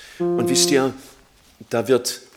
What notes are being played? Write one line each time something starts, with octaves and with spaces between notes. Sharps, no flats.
F3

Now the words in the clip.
Und wisst ihr, da wird